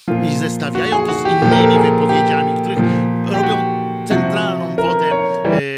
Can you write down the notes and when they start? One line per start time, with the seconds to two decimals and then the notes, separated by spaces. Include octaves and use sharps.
0.08 A#2 F3 F4
0.75 F#4
0.92 G#4
1.09 F#4
1.25 G4
1.42 A#2 F3 G4
1.51 A#4
1.59 A4
1.76 G#4
2.09 G4
2.77 A#2 F3
3.34 G4
3.43 F#4
4.10 C3 F3 F#4
4.78 A#4
5.11 C#5
5.45 E3 G3